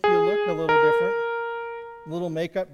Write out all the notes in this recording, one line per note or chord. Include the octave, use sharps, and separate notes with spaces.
G#4
A#4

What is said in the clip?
you look a little different. A little makeup